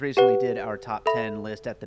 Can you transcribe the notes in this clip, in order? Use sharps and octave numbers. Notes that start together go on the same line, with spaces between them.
G4 B4 F#5
A4 E5 B5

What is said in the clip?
recently did our top 10 list at the